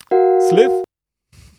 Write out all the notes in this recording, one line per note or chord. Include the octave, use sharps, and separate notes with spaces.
F#4 A#4 F5 F#5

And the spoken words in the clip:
Slith?